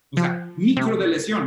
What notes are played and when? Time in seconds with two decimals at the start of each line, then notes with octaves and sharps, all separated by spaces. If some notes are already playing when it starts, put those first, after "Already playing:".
0.17 F3
0.77 C3